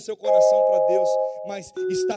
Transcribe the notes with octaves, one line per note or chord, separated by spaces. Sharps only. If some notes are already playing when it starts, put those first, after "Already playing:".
C5 D#5 G#5
F#4